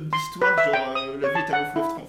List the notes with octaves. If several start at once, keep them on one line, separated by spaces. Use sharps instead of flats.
C6
B4
E5
G5
D#6
C#5
A5
F#5
E4